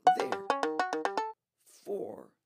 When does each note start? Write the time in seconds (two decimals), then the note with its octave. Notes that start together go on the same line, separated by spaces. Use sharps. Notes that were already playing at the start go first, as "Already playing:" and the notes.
0.07 F#5
0.20 G3
0.32 G3
0.50 C#4
0.63 D#3
0.79 F#4
0.93 D#3
1.05 G3
1.17 A4